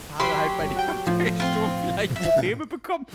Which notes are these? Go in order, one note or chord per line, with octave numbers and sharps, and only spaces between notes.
F#3 G4 B5 C6
G1
F#4 G5
A2 F3
C4 F4
E5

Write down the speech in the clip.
Fahrer halt bei dem aktuellen Sturm vielleicht Probleme bekommen.